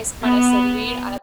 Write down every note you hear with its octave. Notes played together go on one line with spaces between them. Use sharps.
B3